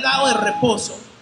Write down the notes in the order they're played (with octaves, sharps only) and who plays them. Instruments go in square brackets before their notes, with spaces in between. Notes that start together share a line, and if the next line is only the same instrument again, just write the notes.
[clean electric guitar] F2 G#2 G#5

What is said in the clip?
dado el reposo,